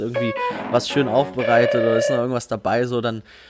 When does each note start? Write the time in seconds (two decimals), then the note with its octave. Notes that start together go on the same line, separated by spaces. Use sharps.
0.16 C#5
0.37 B4
0.50 B1 G#2
0.90 F#2
1.40 C#5 D5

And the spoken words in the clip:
irgendwie was schön aufbereitet oder ist noch irgendwas dabei, so, dann,